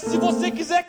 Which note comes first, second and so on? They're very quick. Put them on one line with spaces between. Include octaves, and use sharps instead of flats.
A4 A#3 A3 C4